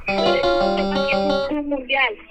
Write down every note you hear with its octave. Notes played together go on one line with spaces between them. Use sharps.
G3
E4
C#4 F4
C#4 F4
G3
G3
C#4
G3
C#4